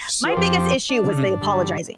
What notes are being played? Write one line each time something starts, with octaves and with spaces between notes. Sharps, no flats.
F4
F2 F3 G4
D4
G2 D3 G3